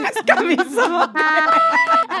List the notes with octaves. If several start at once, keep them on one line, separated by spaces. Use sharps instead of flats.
D#4
E5
B5
E5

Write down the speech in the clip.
mis camisones. A